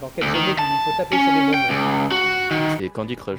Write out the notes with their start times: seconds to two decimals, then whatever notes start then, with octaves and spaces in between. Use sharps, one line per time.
0.23 D2
0.35 D#3
0.59 A5
1.13 C#4
1.54 G5
1.70 C#2
2.12 F#4
2.51 D#3